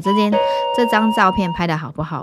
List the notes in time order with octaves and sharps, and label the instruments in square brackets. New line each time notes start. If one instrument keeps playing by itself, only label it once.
[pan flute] B5
[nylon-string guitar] B4 C#5 D#5 [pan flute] A#5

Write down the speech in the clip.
这件这张照片拍的好不好？